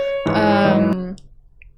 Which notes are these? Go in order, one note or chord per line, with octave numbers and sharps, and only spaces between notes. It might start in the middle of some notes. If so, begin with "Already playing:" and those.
Already playing: C#5
G#2 E3 G#3
G#2 E3 G#3 D#5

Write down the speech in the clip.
Эм,